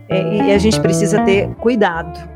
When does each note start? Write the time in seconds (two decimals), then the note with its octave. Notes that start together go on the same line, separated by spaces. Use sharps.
0.11 E3
0.40 C#4
0.56 E2
0.73 D3
0.84 E3
1.18 A#3
1.33 A#1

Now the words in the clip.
E, e a gente precisa ter cuidado